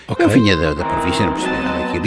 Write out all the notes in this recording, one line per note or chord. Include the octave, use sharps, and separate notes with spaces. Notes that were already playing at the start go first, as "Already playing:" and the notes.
C5
D#3 E3 C4
F#3 B3 C4 D#5 A5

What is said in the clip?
Okay. Eu vinha da, da província, não percebi nada daquilo.